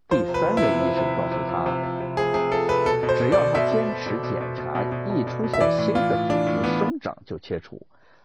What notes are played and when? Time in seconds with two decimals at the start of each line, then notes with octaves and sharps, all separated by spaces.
0.11 F3 C5
0.28 C3
0.34 B4
0.46 F3
0.57 E4
0.63 C3
0.80 F3
0.97 C3
1.14 F3
1.32 C3
1.49 F3
1.66 C3
1.83 F3
2.00 C3
2.17 F3 G#4
2.34 C3 G#4
2.51 F3 A4
2.69 C3 B4
2.86 B2 A4
3.03 B2
3.09 C5
3.20 B2
3.32 D5
3.37 B2
3.55 B2 E5
3.72 B2
3.89 B2
4.06 B2
4.23 B2
4.41 B2
4.58 B2
4.75 B2
4.92 B2
5.10 B2
5.27 B2
5.44 B2
5.53 E5
5.61 E3 D5
5.78 A2
5.95 E3 F4
6.12 A2
6.29 E3 D4
6.47 A2
6.64 E3 B3